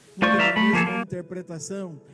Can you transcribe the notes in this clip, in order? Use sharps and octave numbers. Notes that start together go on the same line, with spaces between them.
A3 F4 C5 D5 C#6
E3 D5 E5 F5 A#5
A3 B5
F3 A#3 G#4 A4
A#3